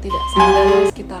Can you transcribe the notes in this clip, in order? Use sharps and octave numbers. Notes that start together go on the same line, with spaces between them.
C6
G3 G#5
D5
G#4